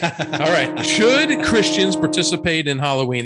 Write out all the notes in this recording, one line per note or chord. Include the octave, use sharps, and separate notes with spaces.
D3 F3 D#4